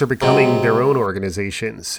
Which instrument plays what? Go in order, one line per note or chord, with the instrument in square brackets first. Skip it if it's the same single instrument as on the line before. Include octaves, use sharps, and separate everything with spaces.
[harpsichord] C3 F#3 G#3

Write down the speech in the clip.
are becoming their own organizations.